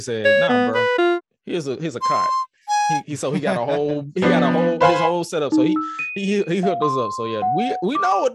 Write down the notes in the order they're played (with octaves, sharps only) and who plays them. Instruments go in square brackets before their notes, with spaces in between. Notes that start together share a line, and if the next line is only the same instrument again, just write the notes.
[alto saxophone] C#5
B3
B4
F4
[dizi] C6
G#5
[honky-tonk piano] F3 B3 D4
B4 C5 F5 G#5 B5
[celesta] D#4
E6
D#7
F5
C6
F#5
D6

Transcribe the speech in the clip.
said, Nah, bro, here's a here's a cot. He, he so he got a whole he got a whole his whole setup. So he he he hooked us up. So yeah, we we know what